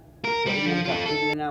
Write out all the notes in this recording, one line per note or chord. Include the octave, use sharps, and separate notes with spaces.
A#4
G3
F3
F4 A4
A4